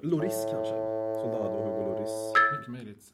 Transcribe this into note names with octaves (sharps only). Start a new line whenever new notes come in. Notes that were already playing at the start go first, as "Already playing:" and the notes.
A2
E6 G#6 A6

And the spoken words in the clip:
Loris kanske? Soldado och Hugo Loris. Mycket möjligt.